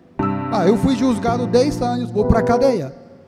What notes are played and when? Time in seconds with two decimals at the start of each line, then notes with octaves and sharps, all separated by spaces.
0.19 G2 C3 E6
1.28 A#2 F3
2.19 C3 B3 B4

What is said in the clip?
Ah, eu fui julgado 10 anos, vou para a cadeia.